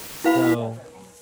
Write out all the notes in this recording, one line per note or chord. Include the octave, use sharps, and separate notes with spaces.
E4 B4 F5 B5